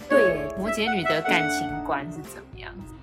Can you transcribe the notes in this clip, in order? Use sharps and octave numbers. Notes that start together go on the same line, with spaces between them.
A3 E4 G#4 C#5 D5
E5
F#5
E5
A3 D4 A4 E5 F#5